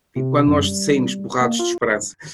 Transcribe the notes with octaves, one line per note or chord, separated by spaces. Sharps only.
C3
F#2
G3
A#3
F4